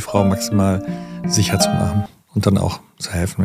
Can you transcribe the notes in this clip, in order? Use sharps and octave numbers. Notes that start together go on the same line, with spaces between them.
D#5
A#3 D5 F5
D4
F3
F3
F5
G#3 D#5 G5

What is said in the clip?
Frau maximal sicher zu machen und dann auch zu helfen.